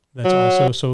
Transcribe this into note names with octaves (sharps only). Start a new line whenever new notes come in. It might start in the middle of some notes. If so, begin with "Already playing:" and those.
F#3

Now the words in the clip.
That's also so.